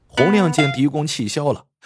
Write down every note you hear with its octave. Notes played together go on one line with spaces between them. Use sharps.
B3
F5